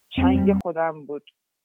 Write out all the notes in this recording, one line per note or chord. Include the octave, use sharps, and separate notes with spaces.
F2 C4
G3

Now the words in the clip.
چنگ خودم بود.